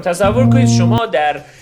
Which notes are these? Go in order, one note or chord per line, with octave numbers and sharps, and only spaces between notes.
A#2 A#3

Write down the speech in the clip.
تصور کنید شما در